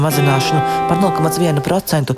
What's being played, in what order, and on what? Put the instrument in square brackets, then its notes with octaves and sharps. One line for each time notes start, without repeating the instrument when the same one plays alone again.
[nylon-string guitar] E3 C#4 F#4 [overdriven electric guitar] C4 [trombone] G4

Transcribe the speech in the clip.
mazināšanu par 0,1%